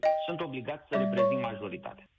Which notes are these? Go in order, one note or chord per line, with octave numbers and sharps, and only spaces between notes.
D#5 G5
G3 E5
C#5 C#6